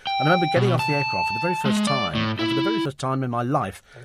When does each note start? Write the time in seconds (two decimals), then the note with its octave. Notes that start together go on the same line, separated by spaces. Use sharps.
0.07 G5
0.56 B2
0.79 A5
1.65 G#3
1.87 D5
2.15 A2
2.39 E4